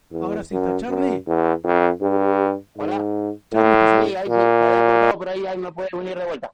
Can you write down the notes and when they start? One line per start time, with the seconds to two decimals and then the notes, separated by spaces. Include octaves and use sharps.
0.12 E2
0.51 F#2
0.88 F#2
1.26 E2
1.64 F2
2.01 G2
2.77 G#2
3.53 A2
4.29 A#2